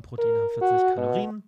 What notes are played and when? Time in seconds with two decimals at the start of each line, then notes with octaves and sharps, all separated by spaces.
0.19 A#4
0.62 F#4
0.97 B2